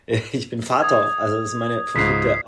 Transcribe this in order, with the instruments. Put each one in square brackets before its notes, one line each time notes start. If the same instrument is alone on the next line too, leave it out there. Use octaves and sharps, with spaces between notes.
[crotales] D#6 G#6
[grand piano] C#2 G#2 [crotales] B6 C7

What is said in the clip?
ich bin Vater, also das ist meine verfickte